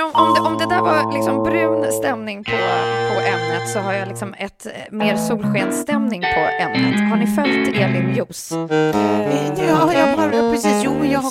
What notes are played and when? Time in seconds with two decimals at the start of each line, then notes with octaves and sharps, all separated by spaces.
0.15 A2 A#5 C6
2.48 A#2 A#4 G5 C6 A6
5.00 E2 A3 B4 D#5 G#5
5.43 C#3 G#3
5.57 B3 D4 E4 A#4
5.92 A3
6.22 G4 A4 F#5
6.75 B2 G3 C4 A4 D5
6.91 G#3 G4
7.45 A3 C#4 F#4 A4
7.73 C3 F#3 G#3 A3
8.51 E3
8.70 D#3
8.93 G#2
9.25 D3
9.58 D#3
9.94 C#4
10.16 G#2
10.32 A#3
10.64 G#3
10.84 D#2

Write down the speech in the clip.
om, om, det, om det där var liksom brun stämning på, på ämnet så har jag liksom ett eh, mer solskensstämning på ämnet. Har ni följt Elin Jos? eh, ja, jag har, precis, jo, men jag har